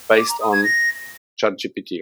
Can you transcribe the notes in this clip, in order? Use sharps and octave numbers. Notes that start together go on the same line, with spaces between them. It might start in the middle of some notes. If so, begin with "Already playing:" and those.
D6
A#5
D#6
G#6
A#6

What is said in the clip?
based on ChatGPT,